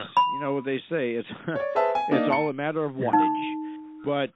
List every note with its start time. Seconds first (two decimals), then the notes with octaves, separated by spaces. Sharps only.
0.17 B5
1.56 C#5 D5
1.75 G#4 B4 C5 E5 A5
1.95 G#5
2.11 A#3 D4 D#4
2.30 A5 C#7
3.13 D#4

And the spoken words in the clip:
it's you know what they say. It's it's all a matter of wattage. But